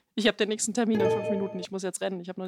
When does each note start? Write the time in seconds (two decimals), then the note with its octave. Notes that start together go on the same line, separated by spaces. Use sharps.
0.94 G#4
1.00 A4
1.05 D#5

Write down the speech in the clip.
ich habe den nächsten Termin in fünf Minuten, ich muss jetzt rennen, ich habe noch